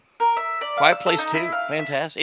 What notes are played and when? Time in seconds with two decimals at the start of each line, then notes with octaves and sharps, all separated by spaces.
0.20 A#4
0.37 E5
0.61 D5
0.77 F5
0.92 E6
1.06 A4
1.19 D#4
1.34 E4
1.52 F5
1.79 E5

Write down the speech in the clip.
Quiet Place 2. Fantastic.